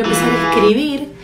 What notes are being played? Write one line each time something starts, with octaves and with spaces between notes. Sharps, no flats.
E3 F4
G#4